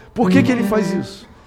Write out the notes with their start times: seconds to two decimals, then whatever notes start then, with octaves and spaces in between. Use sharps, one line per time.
0.23 F#3
0.35 A#2
0.46 A#3
0.58 G3
0.70 G3